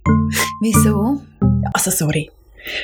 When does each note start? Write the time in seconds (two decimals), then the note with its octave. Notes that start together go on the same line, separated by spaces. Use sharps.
0.06 F2 D3 A3 C6
0.39 C6
0.74 F2 D3 A3 D6
1.42 E2 B2 G3